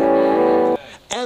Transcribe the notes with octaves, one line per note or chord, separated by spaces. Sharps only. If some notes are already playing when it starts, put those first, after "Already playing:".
Already playing: A2 E3 G3 C#4
B3